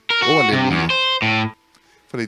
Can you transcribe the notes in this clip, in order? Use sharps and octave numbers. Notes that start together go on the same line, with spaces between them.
A#4
F#4
C3
E2
C5
A2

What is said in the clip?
Oh, aleluia. Falei: